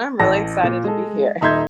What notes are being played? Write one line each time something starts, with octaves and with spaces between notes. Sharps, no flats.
A1 A5 A#6
A#2
G#3 A4
D#1 D#4 E5 C6 G6 G#6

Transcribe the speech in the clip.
I'm really excited to be here.